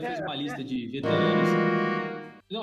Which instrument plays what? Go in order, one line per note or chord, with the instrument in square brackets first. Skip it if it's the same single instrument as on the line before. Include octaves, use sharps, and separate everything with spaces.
[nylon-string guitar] D#3 G3 [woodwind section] E3 G#3 F4 [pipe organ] A#3 F#4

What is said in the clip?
fez uma é, lista é. de veteranos. Não,